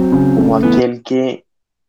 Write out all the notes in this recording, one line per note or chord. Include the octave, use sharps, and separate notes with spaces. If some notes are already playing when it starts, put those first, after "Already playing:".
Already playing: F#3 C4
C#3
A3
E3 B3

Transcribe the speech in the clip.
como aquel que